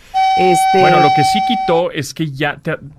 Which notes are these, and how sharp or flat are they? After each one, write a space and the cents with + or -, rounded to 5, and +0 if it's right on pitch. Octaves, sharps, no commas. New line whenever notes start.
G5 -45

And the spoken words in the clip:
Este, Bueno, lo que sí quitó es que ya, te,